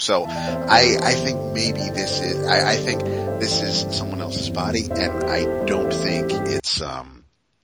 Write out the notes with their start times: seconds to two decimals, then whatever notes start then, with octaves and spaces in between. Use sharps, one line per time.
0.24 E2 E5 A5
0.36 D5 G5
0.47 C4 C5 E5
0.70 E2 G4 C5
0.94 E2 G4 C5
1.17 G1
1.41 A3
1.64 D3 A4 D5
1.80 D5 G5
1.87 D3
1.95 D5 G5
2.10 G1 G4 C5
2.26 G4 C5
2.34 D3
2.42 A4 D5
2.57 G1 C5 E5
2.69 A4 D5
2.80 G2 A4
2.92 G4 C5
3.04 G2 A4 D5
3.18 G5
3.27 A1 C5 E5
3.50 E3 D5 G5
3.74 G2
3.97 C4
4.21 C4
4.44 E2
4.67 E1
4.90 E4 C5 E5
5.06 G4 C5
5.14 E4
5.22 G4 C5
5.37 E4 A4
5.60 G3 G4 C5
5.83 A1 C5 E5
6.07 A3 G4
6.30 G2 G4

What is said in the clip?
So I, I think maybe this is, I, I think this is someone else's body and I don't think it's, um,